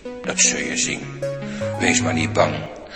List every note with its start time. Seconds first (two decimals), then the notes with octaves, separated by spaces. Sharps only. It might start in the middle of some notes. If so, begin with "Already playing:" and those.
0.05 B3 B4
0.25 F#3
0.44 B3 B4
0.64 B3
0.83 C#3
1.03 C#3
1.22 C#3 C#5
1.42 G#3
1.61 G#2 C#5
1.74 G#5
1.80 B3
1.87 F#5
2.00 G#2
2.20 G#2
2.39 D#3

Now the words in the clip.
Dat zul je zien. Wees maar niet bang.